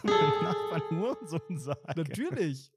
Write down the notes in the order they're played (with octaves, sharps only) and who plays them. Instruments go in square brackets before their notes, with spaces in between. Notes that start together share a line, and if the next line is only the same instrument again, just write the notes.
[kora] G#4 A4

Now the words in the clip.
meinem Nachbarn Hurensohn sage. Natürlich.